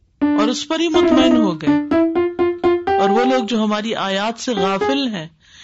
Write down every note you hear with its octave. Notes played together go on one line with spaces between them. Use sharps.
D4
F4
E4
D#4
E4
D#4
D4
E4
F4
F4
F4
G4
G4
G#4